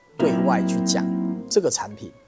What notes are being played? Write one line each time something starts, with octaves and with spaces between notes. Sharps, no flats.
F#3 A#3 C4 D#4 E4 A#4